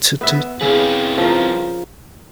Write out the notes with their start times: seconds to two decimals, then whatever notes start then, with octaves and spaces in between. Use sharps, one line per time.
0.21 B3 E5
0.61 C#3 C4 E4 B4
1.18 F3 A#4